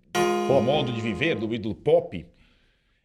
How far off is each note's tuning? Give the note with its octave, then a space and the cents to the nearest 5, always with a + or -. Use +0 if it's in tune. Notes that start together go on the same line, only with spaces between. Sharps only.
G#3 +0 F4 +25 A#4 +30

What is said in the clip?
Pop. modo de viver, do ídolo pop,